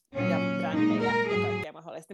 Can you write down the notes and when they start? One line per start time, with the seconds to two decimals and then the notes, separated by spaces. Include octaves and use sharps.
0.15 A#2 F#3 C#4
0.72 A#2 G#3 D#4
1.01 A#4
1.29 G#2 F#3 G#4